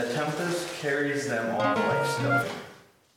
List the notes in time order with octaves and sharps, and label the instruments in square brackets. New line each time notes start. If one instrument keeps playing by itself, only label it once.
[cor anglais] G#3 [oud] C#4 C5
[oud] G#3 A3 [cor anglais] A#4
[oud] C#3
B2 C#4
[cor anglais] F5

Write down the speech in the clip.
the tempest carries them off like stubble.